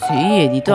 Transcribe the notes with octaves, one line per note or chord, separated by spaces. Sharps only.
F#5
A5
F#5
G#5
D5